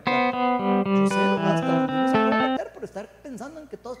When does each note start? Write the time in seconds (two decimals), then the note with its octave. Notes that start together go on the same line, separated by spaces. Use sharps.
0.07 B3 C5
0.33 B3
0.59 G3
0.86 G3
1.11 G3 B4
1.37 E3
1.63 C4
1.89 C4
2.14 A3 A4
2.32 A4
2.40 C4